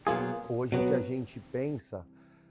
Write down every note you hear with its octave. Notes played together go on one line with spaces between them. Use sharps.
B2 F#3 A#3 F4 G#4
B2 F#3 B3